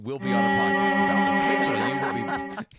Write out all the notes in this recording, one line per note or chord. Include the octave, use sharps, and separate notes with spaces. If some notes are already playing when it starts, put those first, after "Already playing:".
G3 C#4